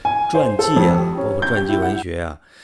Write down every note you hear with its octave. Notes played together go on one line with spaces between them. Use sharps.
G#5
C5
A4
F2
G4
C#4
G6
G4
E4
F#5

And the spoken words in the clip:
传记啊，包括传记文学啊，